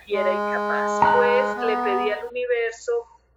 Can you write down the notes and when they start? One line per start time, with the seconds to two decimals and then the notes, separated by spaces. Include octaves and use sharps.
0.13 G#3
1.02 A#5 F#6
1.56 B3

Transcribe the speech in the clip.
y era incapaz. Pues le pedí al universo